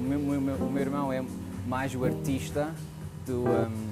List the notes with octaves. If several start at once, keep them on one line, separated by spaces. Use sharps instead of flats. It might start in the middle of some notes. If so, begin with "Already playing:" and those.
Already playing: F#3 C4 A4
F#3 A3 C4
D#2 D#3 G3
B2 A3 E4 G4 B4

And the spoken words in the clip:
meu, o, meu, irmão é mais o artista do,